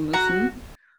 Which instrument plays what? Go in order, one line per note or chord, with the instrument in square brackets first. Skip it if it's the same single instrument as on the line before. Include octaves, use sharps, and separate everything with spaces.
[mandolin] F#4 A#5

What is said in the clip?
müssen.